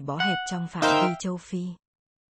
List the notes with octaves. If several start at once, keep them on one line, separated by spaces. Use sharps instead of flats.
F#5
D#4 A#4 C5 E5 F5 G5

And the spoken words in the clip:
bó hẹp trong phạm vi châu Phi.